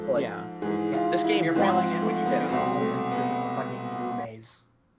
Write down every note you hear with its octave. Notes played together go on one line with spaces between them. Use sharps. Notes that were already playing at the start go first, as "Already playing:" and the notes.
Already playing: G#2 F3 A4
G#2 E3 G#4
F4
E4
G#2 F3 C4
A3
B3
C2 B2 C4
A3
B3